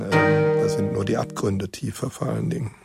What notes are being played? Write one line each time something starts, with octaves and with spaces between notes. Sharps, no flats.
D#3 G3 A#4 D#5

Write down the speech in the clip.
Ähm, da sind nur die Abgründe tiefer vor allen Dingen.